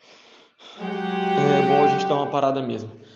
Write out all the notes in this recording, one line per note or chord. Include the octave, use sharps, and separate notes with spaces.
F#3 G#3 G4 F#5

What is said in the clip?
É bom a gente dar uma parada mesmo,